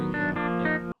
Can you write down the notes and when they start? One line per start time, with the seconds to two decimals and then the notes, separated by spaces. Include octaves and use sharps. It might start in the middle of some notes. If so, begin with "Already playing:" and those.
Already playing: D#3 F#3 B3
0.14 D4
0.36 F3 A#3 D4
0.65 D#4